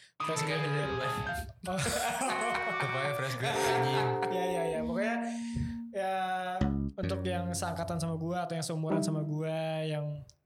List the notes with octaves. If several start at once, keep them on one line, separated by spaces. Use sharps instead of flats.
D2 D#3 B5 D6 D#6
F2 A4
F3 G#4 B4 D7
C2 E5 A5 D#6
F5 G6
F#6
F#4 C6
D6
D4 G4 A4 C5 F#5 A#5
A#3
C#2
F#2
F3 G3 D#4 E4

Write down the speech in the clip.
Fresh Kevin graduate. duluan. Oh. Tepatnya fresh grad anjing. ya ya ya pokoknya ya untuk yang seangkatan sama gua atau yang seumuran sama gua yang